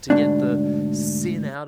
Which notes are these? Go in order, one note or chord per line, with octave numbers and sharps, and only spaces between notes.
D2 G#2 B2 D4